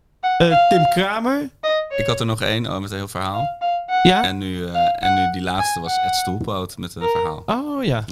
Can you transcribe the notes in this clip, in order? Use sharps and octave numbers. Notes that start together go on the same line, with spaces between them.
F#5
F5
D#5
C#5
F5
F5
F#5
F5
F#5
G#5
F#5
A#4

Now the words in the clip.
eh, Tim Kramer. Ik had er nog één oh, met een heel verhaal. Ja? En nu, eh, en nu die laatste was Ed Stoelpoot met een verhaal. Oh ja.